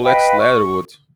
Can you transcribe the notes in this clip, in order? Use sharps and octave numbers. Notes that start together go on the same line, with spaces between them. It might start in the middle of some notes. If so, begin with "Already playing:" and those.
B4 D#5 F5 G5
C#6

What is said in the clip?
Lex Leatherwood